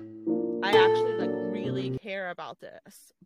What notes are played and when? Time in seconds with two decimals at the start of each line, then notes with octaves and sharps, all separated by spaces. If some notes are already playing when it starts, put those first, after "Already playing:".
Already playing: A2
0.27 F3 A#3 D4 F4
0.72 A#2 A4
1.18 F#3 A#3 D4
1.64 C3